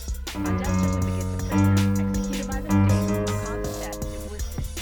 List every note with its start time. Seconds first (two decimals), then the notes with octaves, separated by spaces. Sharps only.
0.35 G2
0.44 F#2
0.66 F#2
1.51 G2
2.69 G2
2.87 G#2
3.08 G#2
3.27 G#2